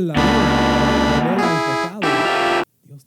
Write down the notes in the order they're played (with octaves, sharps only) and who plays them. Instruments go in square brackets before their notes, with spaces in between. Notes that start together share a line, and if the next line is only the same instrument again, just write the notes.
[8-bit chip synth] C#2 D4 B5 [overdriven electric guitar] B2 A#3
[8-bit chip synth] E4 G#4
[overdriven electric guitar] D3 E3 [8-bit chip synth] G4 E5
[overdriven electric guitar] D2 F4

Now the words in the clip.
la ley que revela el pecado, Dios